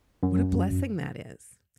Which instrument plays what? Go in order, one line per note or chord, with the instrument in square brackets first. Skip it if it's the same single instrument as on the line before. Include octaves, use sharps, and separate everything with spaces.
[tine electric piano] F#2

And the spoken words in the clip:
What a blessing that is.